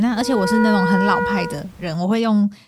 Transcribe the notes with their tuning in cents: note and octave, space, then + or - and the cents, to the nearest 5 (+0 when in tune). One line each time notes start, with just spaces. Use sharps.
B4 -45